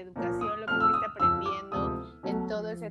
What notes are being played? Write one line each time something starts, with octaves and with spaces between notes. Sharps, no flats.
A#2 F3 A#3 C#4
D#6
A#2 F3 A3 C4 F6
E6
D#6
F2 C#3 F3 E6
D6
D2 C3 F3 G#3 D#6
B2 F#3 A3 C#4